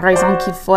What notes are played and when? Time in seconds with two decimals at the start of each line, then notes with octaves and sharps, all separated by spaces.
0.13 D5
0.16 C5
0.19 F#4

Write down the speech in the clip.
raison qu'il faut